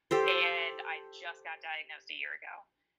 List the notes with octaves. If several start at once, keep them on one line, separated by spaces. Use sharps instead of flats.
G4 A4 C5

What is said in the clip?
and I just got diagnosed a year ago.